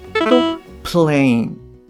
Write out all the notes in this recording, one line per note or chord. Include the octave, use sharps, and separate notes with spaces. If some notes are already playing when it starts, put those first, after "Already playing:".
A4
E4
A3
E4